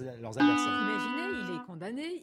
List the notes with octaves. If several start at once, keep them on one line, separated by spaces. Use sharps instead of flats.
B3 D4